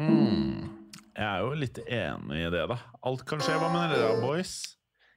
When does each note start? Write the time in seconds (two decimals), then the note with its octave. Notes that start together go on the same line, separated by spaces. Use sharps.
0.08 G#3 A3 C#4 E4
3.40 C4 C#4 F4 C5
3.90 F#2 F3 A4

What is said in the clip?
Jeg er jo litt enig i det, da. Alt kan skje. Hva mener dere, boys?